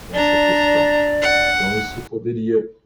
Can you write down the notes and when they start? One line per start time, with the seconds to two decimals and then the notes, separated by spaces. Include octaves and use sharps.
0.13 D4 D5 A#5
1.21 F#5